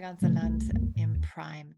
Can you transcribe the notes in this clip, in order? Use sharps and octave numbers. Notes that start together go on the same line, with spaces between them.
A#2 C#3 F3 A3
C2 A3
C2 F#2 A3 A#3
A2
D#2